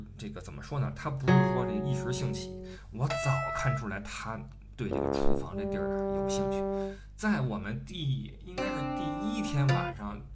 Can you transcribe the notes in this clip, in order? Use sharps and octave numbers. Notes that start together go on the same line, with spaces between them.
F#3 G#4
E5
C#2
G3
C4 D4
F3 F4 B4 F5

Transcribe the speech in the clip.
这个怎么说呢？他不是说这一时兴起，我早看出来他对这个厨房这地儿啊有兴趣。在我们第应该是第一天晚上